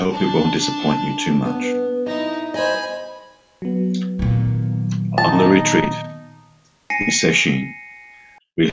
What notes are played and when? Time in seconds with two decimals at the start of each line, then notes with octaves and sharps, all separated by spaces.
0.11 D4 A5
1.45 B3
2.06 D#4 E4 D#5
2.54 C5 D#5 G#5 B5
3.62 F#3 B3
4.19 A#2 D#3
5.18 D#4 A5
6.90 G#5 A#6 C7 C#7 D#7